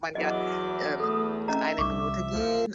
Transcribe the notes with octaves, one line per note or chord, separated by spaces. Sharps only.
E2 F#3 D#5 D6
A3 A4 D#6
C#4 D#5 E5 A#5
C2 C#6 D6
E2 F3